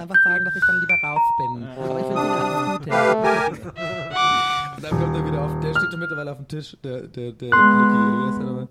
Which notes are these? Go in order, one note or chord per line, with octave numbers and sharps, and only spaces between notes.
G6
F#6
D7
A#5
C3
D4 D#6
A3 G4 B4 F5
G4 A#4 G#5
E5
F#5 D6
D#1
F6
G#3 B3 C6 F#6